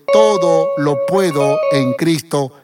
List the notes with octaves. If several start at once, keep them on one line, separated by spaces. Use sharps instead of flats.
C#5
C#5
D#5
C#5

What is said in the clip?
todo lo puedo en Cristo